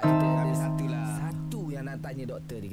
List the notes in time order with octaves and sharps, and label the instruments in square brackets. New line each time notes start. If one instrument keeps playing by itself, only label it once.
[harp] D#3 C4 D#4 E5 A5 E6